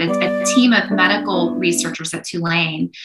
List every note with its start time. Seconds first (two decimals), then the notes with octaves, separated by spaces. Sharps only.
0.08 G3 B3 D5
0.91 A3 D4
1.33 B3 E4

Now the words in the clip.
a, a team of medical researchers at Tulane